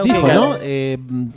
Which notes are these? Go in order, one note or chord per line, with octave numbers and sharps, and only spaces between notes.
F4
C#3 B4
D5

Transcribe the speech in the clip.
Dijo, ¿no? Eh,